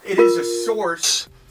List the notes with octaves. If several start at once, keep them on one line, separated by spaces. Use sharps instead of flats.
F4 A#4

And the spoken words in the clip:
it is a source